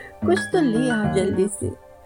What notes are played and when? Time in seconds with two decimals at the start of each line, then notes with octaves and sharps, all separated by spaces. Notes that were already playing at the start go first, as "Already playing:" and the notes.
0.22 G#2
0.37 G#6
0.53 E3
0.75 D#3
0.90 F#6
1.04 D#2
1.20 G#3
1.33 F#3